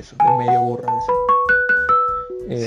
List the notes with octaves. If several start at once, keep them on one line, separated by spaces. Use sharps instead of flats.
G#5
B4 A5
F#5
B4
A5
B4 B5
C#6
B4 F#6
F#6
B4 E6
F#4